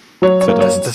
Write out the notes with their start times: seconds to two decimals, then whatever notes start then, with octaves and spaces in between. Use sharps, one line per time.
0.22 F#3 C#5
0.41 C#5
0.48 A#3
0.61 C#5